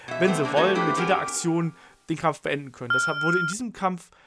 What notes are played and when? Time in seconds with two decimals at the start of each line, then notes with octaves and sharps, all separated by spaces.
0.08 B2 E5
0.27 G3 A3 B3 C4
0.43 D3 A3 A#3 D4
0.56 A3 A#3 F#4 B4
0.75 A3 A#3 C4 D4 E4 G4
0.97 C4 G4 A#4 F#5 G#5
2.90 F6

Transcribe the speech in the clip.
wenn sie wollen, mit jeder Aktion den Kampf beenden können. Das wurde in diesem Kampf